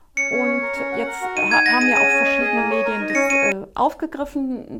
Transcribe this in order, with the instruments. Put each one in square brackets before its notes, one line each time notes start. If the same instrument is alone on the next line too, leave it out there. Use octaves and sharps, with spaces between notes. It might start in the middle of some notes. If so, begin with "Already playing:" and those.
[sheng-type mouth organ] C#4 [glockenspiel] C#7
[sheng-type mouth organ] C#4
C#5
A#4
C#4
F#5
A#4
F#4
[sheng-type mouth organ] D#4 [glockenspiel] D#7
[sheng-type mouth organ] D#4 [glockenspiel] G#6
[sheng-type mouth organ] F#5 [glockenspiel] A#6
[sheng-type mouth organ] G#4 [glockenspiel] D#7
[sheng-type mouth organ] C#4 [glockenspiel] D#7
[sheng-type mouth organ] C#4
D#5
G#4
A#3
C#5
A#4
D#4
[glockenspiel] A#6
[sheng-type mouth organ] C#4 [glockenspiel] C#7
[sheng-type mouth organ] C#4 [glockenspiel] D#7